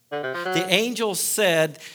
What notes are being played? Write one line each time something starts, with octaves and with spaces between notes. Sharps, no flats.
D3
C3
F3
F#3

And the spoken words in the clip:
The angel said